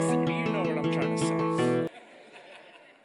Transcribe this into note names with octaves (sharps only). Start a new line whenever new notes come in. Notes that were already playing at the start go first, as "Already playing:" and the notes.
Already playing: E3 G#3 C#5
B3
E3
A3
A3
E3
A3
E3
A3
B2 D5